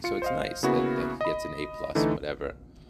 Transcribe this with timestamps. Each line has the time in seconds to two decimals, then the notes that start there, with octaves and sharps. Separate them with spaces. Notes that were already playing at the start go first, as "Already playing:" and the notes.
0.04 F4 C#7
0.22 C5 D#5 F5
0.63 C#3 A#3 B3 E4 F#4
1.21 D#5 B5
1.95 D3 E3 A3 D#4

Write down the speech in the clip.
So it's nice that, that he gets an A plus and whatever,